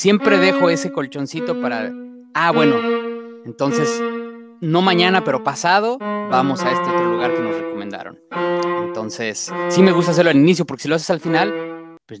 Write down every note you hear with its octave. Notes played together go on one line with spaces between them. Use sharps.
C#4
B3
A#3
A#3
A3
G#3
F#3
F3
F3
E3
F3
F3
E3